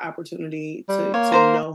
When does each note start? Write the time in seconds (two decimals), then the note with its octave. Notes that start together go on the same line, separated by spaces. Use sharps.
0.89 G3
1.14 A#3 C#5
1.32 A#4 C5 A#5